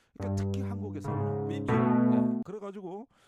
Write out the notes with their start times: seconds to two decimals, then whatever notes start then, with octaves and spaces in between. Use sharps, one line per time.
0.20 G2
1.04 G#2 C#3
1.68 B2 A3